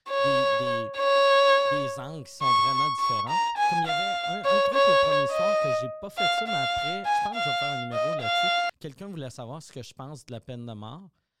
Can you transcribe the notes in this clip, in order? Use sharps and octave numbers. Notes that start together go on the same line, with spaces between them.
C#5
C#5
C#6
C#6
A#5
G#5
F5
C#5
C#5
D#5
F5
F5
G#5
F5
D#5
F5